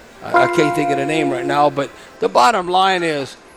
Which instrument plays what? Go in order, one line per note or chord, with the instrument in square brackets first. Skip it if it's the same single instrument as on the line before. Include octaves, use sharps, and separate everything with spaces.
[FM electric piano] F4 B4 F5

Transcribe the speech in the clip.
I, I can't think of the name right now, but the bottom line is,